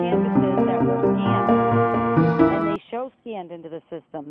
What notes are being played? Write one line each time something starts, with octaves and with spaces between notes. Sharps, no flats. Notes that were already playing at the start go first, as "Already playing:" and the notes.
Already playing: F3
G3
C3
A#3
C3
G3
A#2
A#3
A#2
A#3
E3
E4